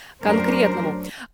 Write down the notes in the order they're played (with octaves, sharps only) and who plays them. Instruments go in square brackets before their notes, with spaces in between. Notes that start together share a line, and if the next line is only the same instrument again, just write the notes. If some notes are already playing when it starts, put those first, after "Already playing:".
[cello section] F#2 A3 D4 A#4 C5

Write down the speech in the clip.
конкретному.